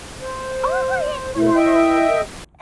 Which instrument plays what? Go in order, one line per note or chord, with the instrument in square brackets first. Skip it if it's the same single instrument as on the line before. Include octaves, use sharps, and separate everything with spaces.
[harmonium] C5
[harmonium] B2 A3 [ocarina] E4
[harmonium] D#5 E5 G5